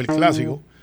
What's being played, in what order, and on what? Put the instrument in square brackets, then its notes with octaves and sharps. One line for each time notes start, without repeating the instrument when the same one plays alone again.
[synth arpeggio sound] D#3